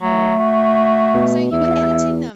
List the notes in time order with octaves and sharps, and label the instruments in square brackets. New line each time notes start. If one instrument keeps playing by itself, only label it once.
[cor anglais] F#3 [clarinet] A3
[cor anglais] F#4
[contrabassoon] B2
[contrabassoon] E2 [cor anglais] E5